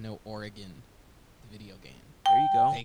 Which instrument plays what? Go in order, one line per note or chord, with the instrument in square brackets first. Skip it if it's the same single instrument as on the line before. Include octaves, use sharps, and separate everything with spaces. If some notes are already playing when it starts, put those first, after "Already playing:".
[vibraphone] G5